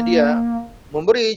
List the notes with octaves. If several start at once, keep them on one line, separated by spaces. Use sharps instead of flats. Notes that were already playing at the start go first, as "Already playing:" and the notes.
Already playing: A#3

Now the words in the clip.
dia memberi